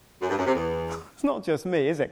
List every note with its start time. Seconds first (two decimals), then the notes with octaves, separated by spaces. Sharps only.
0.21 F#2
0.30 G2
0.38 F#2
0.46 C3
0.55 E2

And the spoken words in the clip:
It's not just me, is it?